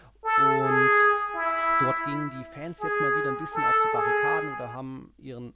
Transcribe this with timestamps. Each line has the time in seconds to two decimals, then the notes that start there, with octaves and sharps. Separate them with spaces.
0.24 A4
0.61 G#4
1.35 E4
2.80 G#4
3.54 A4
3.91 G#4